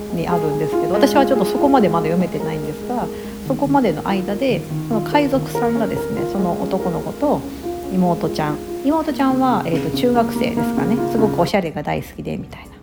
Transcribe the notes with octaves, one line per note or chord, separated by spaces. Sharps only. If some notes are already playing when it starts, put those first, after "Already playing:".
Already playing: G#3
G#3
G#4
G#4
F4
G#3
F4
G#4
F4
G#3
G#3
G#3
A#4
G#3
G#3
A#4
G#3
D#3
D#3
A#4
F4
A#4
D#3
D#3
F4
A#4
D#3
A#4
C#4
A#4
F4
G#3
C#4
A#4
A#4
C#4
C#4
F4
C#4
G#3
F4
F4
F4
F4
A#3
C#3
C#3
C#3
C#3
A#3
A#3
A#3
C#3
F4
C#3